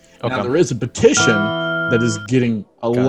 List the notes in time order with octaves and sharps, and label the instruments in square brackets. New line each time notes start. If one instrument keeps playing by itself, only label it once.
[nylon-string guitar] E3 B3 [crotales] F6